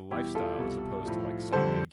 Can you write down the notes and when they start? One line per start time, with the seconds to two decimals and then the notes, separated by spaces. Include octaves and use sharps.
0.11 E2 B2 G3 E4 G4
0.35 F4 A4
0.59 C2 B2 G3
1.05 A2 F3
1.52 F2 D3 G3 A4 C5